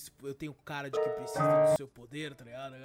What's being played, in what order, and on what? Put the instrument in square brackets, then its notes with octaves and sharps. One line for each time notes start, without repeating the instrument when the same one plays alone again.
[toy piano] A4 A#4 D#5 [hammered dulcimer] E5 F#5 A#5
[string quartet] D3 [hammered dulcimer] D#3 [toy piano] C#5 F5 D#6